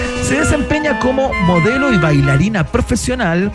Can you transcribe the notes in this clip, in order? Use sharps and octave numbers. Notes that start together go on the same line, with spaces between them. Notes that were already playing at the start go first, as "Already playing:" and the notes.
Already playing: B3
F5
A5
A3 A5
A3 C6
B5
C6
F5
F4
F5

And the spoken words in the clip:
se desempeña como modelo y bailarina profesional.